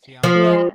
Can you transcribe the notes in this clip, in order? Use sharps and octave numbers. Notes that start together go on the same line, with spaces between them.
F3